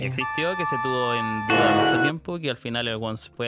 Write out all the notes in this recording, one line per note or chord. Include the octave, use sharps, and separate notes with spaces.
A5 D6
G1 G#2 E4 F#4 F5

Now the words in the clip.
sí existió, que se tuvo en duda mucho tiempo, que al final el Once fue